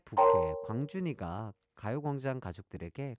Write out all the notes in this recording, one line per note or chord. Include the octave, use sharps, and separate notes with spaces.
A#4 C#5 G5 A5 A#5 C6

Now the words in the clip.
부캐 광준이가 가요광장 가족들에게